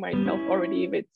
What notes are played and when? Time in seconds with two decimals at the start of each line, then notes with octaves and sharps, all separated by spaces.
0.13 G3 B3
0.25 C#4 E4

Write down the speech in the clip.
myself already with